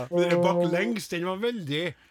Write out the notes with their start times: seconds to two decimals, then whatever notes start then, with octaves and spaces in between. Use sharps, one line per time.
0.12 F3 C5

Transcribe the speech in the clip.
Men den baklengs, den var veldig